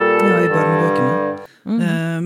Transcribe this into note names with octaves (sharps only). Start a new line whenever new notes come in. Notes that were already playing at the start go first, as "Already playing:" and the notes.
Already playing: A#2 G3 A4
G2 D3 G3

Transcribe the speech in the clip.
Ja, i barnebøkene. Mm.